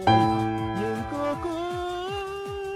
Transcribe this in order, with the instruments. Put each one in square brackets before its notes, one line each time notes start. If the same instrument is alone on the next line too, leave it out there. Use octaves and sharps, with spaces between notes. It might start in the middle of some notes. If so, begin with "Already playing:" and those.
[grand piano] A2 G5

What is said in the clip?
呀！银哥哥，